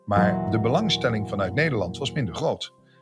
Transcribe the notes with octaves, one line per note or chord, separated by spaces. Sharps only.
D#2 A#2 E3 F#3 A#4 D#5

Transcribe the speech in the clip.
Maar de belangstelling vanuit Nederland was minder groot.